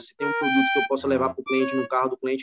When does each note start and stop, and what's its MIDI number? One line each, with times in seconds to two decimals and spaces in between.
0.21 0.41 70
0.42 0.85 79
1.00 1.30 41
1.47 1.59 86
1.59 1.85 73